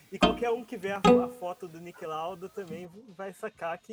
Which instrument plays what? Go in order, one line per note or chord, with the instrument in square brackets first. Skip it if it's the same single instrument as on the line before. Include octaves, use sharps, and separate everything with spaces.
[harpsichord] D#4 F4
B3 G#4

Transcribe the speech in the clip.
E qualquer um que vê a, a foto do Nick Lauda também vai sacar que